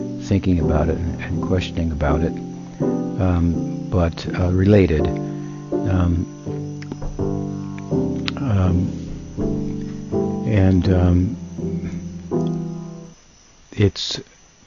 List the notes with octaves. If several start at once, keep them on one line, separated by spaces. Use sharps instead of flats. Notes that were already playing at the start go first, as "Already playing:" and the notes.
Already playing: B2 G3 D4
E2 B2 G3 C4
E2 B2 G3 C4
C3 F3 B3 D4 G4
C3 F3 B3 D4 G4
D3 F3 C4
D3 F3 C4
D3 G3 D4 F4
D3 G3 D4 F4
G2 D3 G3
G2 D3 G3
E2 C3 G3 D4
E2 C3 G3 D4
G2 D3 A3 E4 G4
G2 D3 A3 E4 G4
F2 E3 G3
F2 E3 G3
E3 G3 B3 F4